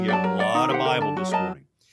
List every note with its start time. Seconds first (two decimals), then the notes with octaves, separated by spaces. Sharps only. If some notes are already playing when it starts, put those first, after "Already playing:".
Already playing: F#3
0.08 D5 F#5 A5
0.24 A#4
0.39 D5 F#5
0.54 D#3 D#4
0.70 G4 C5 F#5
0.85 D3 A#4
1.00 D5 A5
1.16 F#3 F#4
1.31 A#4 D#5 A5